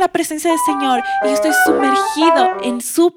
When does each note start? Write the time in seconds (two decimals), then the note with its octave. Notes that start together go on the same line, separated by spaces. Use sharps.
0.50 B5
0.68 G4
0.96 G5
1.21 G#3
1.48 F#5
1.66 C#2
1.80 G4
2.03 A5
2.22 E4
2.37 F#4
2.52 G3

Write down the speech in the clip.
la presencia del Señor y yo estoy sumergido en su